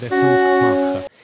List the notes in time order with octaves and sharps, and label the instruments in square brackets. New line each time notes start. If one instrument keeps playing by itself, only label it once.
[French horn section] C#4 C#5 [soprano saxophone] F#4